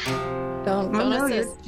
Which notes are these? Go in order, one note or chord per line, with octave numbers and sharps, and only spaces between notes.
C3 F3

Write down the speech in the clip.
Don't Well, don't no, you, assist.